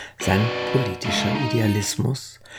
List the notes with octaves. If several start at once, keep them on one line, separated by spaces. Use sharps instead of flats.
F#4 B4 D5
G#3 A3 E4 A4 F5
D#4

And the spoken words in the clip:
sein politischer Idealismus